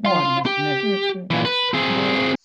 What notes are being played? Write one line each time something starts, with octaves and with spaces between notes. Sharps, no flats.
F5 C6
G4
A#2 E3
B4
C4 G#4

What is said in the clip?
もありますね。うんうん。で